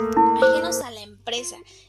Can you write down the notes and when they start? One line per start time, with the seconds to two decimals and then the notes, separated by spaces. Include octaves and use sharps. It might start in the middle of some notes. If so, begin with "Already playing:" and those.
Already playing: A3 A#3 A4
0.17 E4
0.42 C5